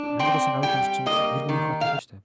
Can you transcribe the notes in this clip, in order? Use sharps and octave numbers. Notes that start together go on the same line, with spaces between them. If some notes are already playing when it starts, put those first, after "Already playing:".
Already playing: D4
C4 G5
G3 G5
A#3 D#5
D#3
F5